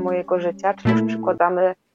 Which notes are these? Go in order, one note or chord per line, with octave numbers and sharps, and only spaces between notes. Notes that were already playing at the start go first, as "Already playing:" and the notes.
Already playing: G3 C#4
A#2 A3 E4